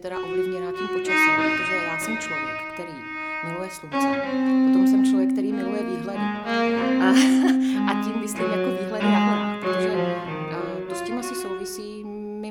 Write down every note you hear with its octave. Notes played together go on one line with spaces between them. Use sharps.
F#4
F#4
D#4
D#4
D#4
D#4
C#4
C4
A#3
G#3
A#3
C4
G#3
F#3
G#3
F#3
F3
D#3
F#3
F4
F#4